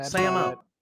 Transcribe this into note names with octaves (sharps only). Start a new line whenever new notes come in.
F#4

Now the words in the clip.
say- say 'em about out. it.